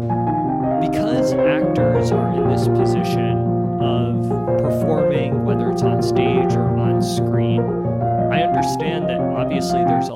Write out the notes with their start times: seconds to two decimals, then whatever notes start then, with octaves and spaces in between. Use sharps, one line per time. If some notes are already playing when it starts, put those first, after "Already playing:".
Already playing: A#2
0.10 F3 G#5
0.26 D#3 G#5
0.44 C3 G5
0.60 C3 D#5
0.71 F5
0.77 D#3
0.86 F5
0.93 D#3 D#5
1.11 C3
1.16 C5
1.27 C3 C#5
1.39 C5
1.44 D#3
1.61 F3 C#5
1.77 A#2 C5
1.94 A#2 A#4
2.11 F3 G#4
2.29 F3
2.38 G#4
2.45 A#2 G4
2.62 A#2 F4
2.79 F3 G4
2.96 F3
3.12 A#2
3.29 A#2
3.46 F3
3.64 F3
3.80 A#2
3.97 A#2
4.13 F3
4.30 F3 G#4
4.47 A#2 C5
4.64 A#2 D#5
4.81 F3 C#5
4.97 F3 C5
5.14 A#2 A#4
5.32 A#2 G#4
5.48 F3 G#4
5.66 F3 G4
5.82 A#2 G4
5.99 A#2 F4
6.15 F3 G4
6.25 G#4
6.33 F3 G4
6.50 A#2
6.66 A#2
6.84 F3
6.99 F3
7.17 A#2
7.33 A#2
7.50 F3
7.57 A#4
7.67 F3 G#4
7.84 A#2 C#5
8.01 A#2 F5
8.18 F3 D#5
8.34 F3 F5
8.52 C3
8.57 G#5
8.69 C3
8.80 A#4
8.85 F3
9.01 F3 D#5
9.19 C3 C#5
9.36 C3 D#5
9.47 D#5
9.53 F3 F5
9.70 F3 F5
9.86 C3 G5